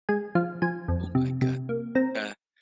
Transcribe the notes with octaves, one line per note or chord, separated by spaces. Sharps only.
G#3 G#5
F3 F5
F3 G#5
F2
C3
C3
A#3
C4 A#5